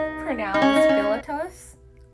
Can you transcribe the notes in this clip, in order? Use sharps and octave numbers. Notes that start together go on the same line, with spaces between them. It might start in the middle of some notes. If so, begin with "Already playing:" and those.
Already playing: D#4
D#4
C#4
D#4
C#4